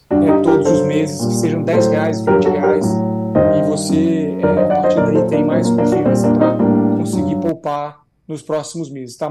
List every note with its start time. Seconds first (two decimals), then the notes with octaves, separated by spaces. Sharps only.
0.11 G2 D3 G3 D4 F#4
0.29 D#4 G4
0.47 G4 A#4
0.65 G2 F#3 A4 C5
1.20 A#2 G3
1.73 A2 F#3 A4 C5
2.27 G2 D3 F#3 G4 A#4
2.45 F#4 A4
2.63 G4 A#4
2.81 A2 F#3
3.35 G2 D#3 G3 C5 D#5
3.89 F#2 F#3
4.43 G2 D#3 F#3 A#4 D5
4.57 C5 D#5
4.70 D5 F#5
4.84 C5 D#5
4.97 A#2 F#3 A#4 D5
5.15 A4 C5
5.33 A#3 D4
5.51 A#2 C4
5.55 F#3
5.65 A#3
5.78 A#3 D4
5.92 D4 F#4
6.05 A#2 G3 C4
6.24 A#3 D4
6.41 C4 D#4
6.59 A2 G3 A#3 D4
7.13 G2 F#3